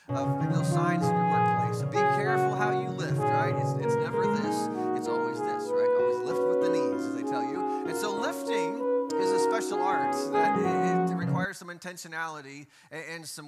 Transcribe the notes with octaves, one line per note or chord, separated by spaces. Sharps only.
B2 C#4
C#3
D#3
F3
D#3
F3 F4
B2 G#4
A#2
A#2
B2
C#3
F#3 G#4
A#3 F#4
A#3 F#4
F#3
D#3
C#3
A#2 G#4
B2 G#4
A#3 A#4
A#3
G#3 A#4
G#3
A#3
D#4 G#4
F#4
F4 A#4
G#4
B4
F#4
C#4 B4
D#4
F4
G#4
F#4 G#4
F4 A#4
F#4
F4
C#4
A#4
B4
D#4 A#4
F#4
F4
F#4
F4 G#4
C#4
B3
A#3 G#4
G#3
F#3
F3 F#4
B2
C#3